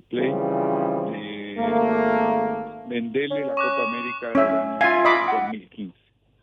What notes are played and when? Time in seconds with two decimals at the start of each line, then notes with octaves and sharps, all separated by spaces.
0.16 C#3 E3 F3 G3 C4
1.57 G#1 A3 A#3
3.31 C#4
3.57 C#6 D6 F#6
4.35 C#4 E5
4.81 F4 E5 F5 G#5
5.05 D#5 B5 D6
5.28 F#5